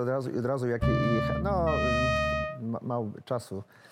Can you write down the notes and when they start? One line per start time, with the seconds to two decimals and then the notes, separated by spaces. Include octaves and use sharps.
0.82 D2 C3 D5
1.68 D#5